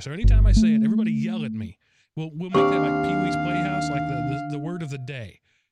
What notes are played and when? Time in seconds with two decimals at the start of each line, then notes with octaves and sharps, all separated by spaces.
0.24 G1
0.56 A3
2.54 D#2 C4 D4 G4 D5 F5